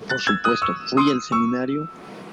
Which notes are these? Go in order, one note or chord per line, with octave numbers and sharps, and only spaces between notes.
F#6 A6
E6 G#6
D#6 F#6
C#6 E6
C6 D#6
C#6 E6